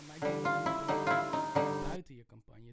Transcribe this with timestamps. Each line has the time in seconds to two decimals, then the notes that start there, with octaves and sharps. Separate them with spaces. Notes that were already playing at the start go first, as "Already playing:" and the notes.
0.22 D3 G3
0.45 F4
0.66 E4
0.88 D3 G3 D#4
1.07 E4 F4
1.33 D#4
1.55 D3 G3 D#4